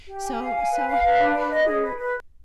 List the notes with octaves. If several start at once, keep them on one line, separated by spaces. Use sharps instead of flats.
G4
G#5
F5
G#5
B4
F5
B4
D4
B4
D#5
G#4
B4
B4